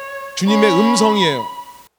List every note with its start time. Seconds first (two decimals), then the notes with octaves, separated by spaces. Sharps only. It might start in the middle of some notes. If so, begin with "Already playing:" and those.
Already playing: C#5
0.47 C#4 B5